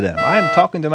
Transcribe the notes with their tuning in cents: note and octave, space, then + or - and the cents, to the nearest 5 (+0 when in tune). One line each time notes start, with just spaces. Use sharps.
D#3 +0 E5 +10